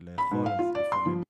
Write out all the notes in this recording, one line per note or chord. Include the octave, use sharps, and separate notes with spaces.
B5
G#2
F5
F4
D5
C6
F3